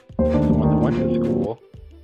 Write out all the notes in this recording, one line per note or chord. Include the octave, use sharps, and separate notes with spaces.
D#2 C5
D#3 A3 D4
D#2
D#3 A3 D4
A#2
F#3 C4
A#2
F#3 C4